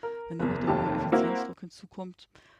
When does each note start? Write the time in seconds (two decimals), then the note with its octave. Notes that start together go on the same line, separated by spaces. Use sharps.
0.03 A#4
0.40 F#1 E2
0.67 F1 D#2 D#3 G4 A5
1.12 A#3 C4 E4 F#4 A#4